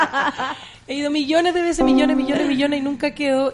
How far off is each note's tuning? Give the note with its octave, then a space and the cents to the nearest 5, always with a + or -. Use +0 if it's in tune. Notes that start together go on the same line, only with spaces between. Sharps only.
C4 +0 F#4 +0